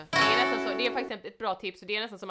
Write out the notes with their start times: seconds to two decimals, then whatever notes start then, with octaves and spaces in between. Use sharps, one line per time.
0.13 E4
0.16 F#4
0.18 C#4
0.21 A4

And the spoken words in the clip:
Det är nästan så, det är faktiskt ett bra tips och det är nästan som